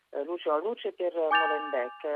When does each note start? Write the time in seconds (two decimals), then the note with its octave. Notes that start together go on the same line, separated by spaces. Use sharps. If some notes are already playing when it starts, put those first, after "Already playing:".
1.31 G#5 D6 G6 A6 F7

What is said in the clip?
luce, la luce per Molenbeek.